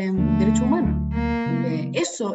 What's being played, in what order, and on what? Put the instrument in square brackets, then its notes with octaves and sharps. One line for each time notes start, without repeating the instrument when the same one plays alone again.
[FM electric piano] D#2 D3 F3 A#3 D4 [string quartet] A3
[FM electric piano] D2 D3 F#3
[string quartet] A#3
[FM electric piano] C#3 F#3 B3 E4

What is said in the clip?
derechos humanos. eso